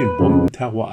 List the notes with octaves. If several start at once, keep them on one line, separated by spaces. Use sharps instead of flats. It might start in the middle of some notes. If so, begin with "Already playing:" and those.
Already playing: B4
F2 C#3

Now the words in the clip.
den Bombenterror